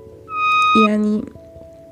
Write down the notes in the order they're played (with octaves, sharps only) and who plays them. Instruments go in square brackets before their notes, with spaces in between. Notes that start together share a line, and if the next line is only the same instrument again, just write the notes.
[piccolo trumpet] D#6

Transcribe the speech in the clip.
يعني